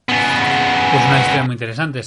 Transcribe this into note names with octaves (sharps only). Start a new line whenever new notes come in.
C#3 B3